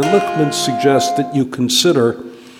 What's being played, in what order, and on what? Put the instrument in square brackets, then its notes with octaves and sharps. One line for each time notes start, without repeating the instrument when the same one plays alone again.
[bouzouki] G#3 F4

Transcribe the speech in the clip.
and Lichtman suggest that you consider